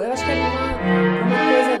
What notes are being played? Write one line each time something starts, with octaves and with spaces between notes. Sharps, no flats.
E2 E4 A4
D#3 F3 F#3
C4 D#4 A4 G#5